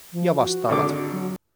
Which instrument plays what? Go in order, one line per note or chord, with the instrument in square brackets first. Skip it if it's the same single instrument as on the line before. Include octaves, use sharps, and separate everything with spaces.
[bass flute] F3
F#4
[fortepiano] G#1 D3 D6
[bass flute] F#3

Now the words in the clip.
ja vastaavat.